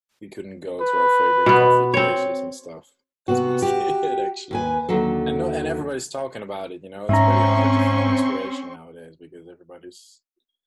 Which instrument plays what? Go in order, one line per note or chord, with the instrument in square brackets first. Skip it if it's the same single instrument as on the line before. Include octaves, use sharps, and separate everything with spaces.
[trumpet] B4
[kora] B2 B3
C4 C#5
[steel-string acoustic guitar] C3 B3 F#4
F#4 G4
D#2 B4 G#5
D#2 D3 F#3 A4
[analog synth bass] G#2 [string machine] C4 C6 C#6 [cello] C#4 [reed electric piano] E5 A#5